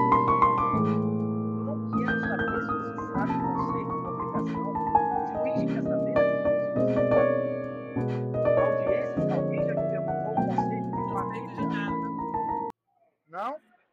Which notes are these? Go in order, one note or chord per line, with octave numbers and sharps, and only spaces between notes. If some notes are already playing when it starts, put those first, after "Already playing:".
Already playing: B2 G3 A#3 C#4 A5 B5
C6
C#6
C6
D6
A2 E3 G#3
E3 A3 C4 D#6
G6
G#6
G6
E6
F6
D#6
C6
C3 F3 A#3 C#4 B5
A5
A5
A#5
C#6
C6
C#6
C6
C#6
D6
C6
E3 A3 C#4 C6
B5
A5
A5
G#5
F#5
G5
D#5
C3 E3 G3 A#3 C#4
D#5
D5
D5
B2 G#3 C4 D#5
D5
D5
C#5
B2 G#3 B3
D#5
D5
C#5
D5
D3 F3 G#3 C4 D#5
C#5
D5
E5
F#5
B2 F#3 A3 C4 G5
G#5
A#5
B5
B5
C6
E3 A3 C#4 B5
B5
A#5
A5
A#5